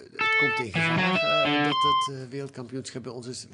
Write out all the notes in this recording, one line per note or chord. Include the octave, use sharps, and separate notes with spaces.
A4
E3
F#3
E5
D3
C6